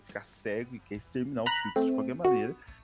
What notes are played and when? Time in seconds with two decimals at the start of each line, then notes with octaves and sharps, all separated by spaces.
1.46 A#5 B5 F#6
1.76 A3 C4
2.25 F#4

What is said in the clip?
ficar cego e quer exterminar o Fuchs de qualquer maneira.